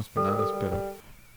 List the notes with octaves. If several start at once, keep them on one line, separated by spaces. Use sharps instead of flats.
G3 A4
A#4
G3 A4
G3
G3